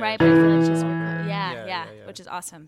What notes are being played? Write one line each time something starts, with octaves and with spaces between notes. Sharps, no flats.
E3